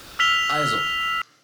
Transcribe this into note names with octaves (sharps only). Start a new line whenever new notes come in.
E6 F6 B6 F7 G7